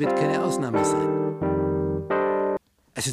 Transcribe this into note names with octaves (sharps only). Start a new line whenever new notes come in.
G3 C4 F4
D#3 G3 D4 A4
F2 D#3 G3
G3 D4 A4 C5 D#5